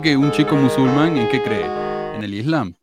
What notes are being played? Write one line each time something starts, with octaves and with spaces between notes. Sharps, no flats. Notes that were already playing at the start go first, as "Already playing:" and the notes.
Already playing: G#2
G#3 A4
A4
D#3 A#4
G#2 A4
G#2 G#4
G#3
F#4
D#3